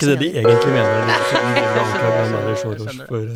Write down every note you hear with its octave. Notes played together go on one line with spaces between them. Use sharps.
B2 A#4 C#5